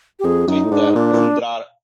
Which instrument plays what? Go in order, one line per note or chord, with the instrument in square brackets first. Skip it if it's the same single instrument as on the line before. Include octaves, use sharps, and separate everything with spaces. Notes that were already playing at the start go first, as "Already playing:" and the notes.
[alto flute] G4
[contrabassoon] F2 [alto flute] G#4
[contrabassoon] F#2 [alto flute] D#4
[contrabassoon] A2
[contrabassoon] G#2 [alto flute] D4
[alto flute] D#4
[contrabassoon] A#2 [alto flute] D4
[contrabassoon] A#2